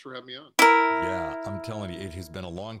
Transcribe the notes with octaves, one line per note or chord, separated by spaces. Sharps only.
E4 A#4